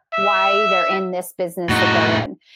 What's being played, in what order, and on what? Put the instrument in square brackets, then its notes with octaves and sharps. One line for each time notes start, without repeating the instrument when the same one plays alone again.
[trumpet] E5
[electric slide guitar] A2 D#4 [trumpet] F#4